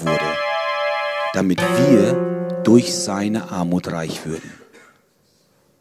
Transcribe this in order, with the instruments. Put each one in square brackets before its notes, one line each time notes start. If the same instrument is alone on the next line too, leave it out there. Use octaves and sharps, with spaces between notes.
[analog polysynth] D5 E5 G#5 C6
[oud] F3 F#3